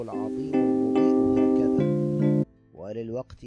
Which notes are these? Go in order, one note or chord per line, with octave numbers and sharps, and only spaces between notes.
C4 D#4 G4
C4 D#4 G4
C4 D#4 G4
C4 D#4 G4
D3 G#3 D4 F4 C5
D3 G#3 D4 F4 C5